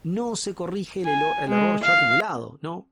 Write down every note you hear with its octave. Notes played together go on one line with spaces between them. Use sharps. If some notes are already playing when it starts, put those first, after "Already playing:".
G#5
G#3
F5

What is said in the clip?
No se corrige el, error ya acumulado, ¿no?